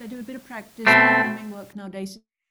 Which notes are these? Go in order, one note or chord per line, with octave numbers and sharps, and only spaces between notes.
B2 A3 C4